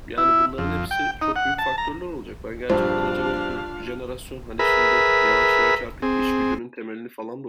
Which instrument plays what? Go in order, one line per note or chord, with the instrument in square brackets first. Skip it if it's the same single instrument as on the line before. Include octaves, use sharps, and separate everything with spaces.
[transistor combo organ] E4
F2
G5
D#4
F#5
A5
A#5
[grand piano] A#1 G2 [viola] D4 F5 [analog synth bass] F4 [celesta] C5
[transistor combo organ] G#4 A#4 B4 E5 B5
C4 G#4